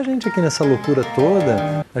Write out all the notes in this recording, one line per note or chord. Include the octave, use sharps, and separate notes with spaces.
A#4
G#3
A4
A#3
G3
G2
D#3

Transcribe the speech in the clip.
a gente aqui nessa loucura toda, a